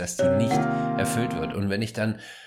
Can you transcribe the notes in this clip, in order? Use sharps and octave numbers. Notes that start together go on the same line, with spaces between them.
C3 C#5
D#3 A#3 F4 F#5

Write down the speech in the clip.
dass die nicht erfüllt wird. Und wenn ich dann